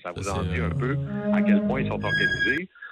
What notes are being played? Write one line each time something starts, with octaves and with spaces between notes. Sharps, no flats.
E2
C#3
G#3
G#1
G#6